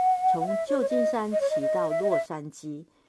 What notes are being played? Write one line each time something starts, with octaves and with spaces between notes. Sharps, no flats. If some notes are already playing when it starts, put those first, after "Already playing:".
Already playing: F#5
F#5
E5
C#5
C#5
D#5
D#5
C#5
D#5
D#5
E5
D#5
E5